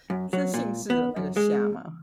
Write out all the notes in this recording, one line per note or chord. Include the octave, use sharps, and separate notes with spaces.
F#2
F#3
A#2
B3
F#2
G#3